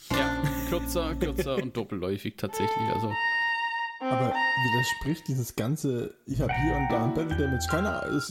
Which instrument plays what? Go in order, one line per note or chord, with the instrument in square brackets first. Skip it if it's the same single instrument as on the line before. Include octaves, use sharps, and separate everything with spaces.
[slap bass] A#1 C#4 [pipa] F3 D4
[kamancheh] A4
A#5
C4
A#5
[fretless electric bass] G#1 C3
[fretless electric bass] A#1 [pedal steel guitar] F#5 G5 A#5
[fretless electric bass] A#3 [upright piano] E4 F#4 D5
[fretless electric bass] E2 [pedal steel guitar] G5
[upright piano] G5 C6 E6 [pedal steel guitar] F6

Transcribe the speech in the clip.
Ja, kürzer, kürzer und doppelläufig tatsächlich. Also. Aber widerspricht dieses ganze, ich habe hier und da ein Battle Damage, keine Ahnung, es,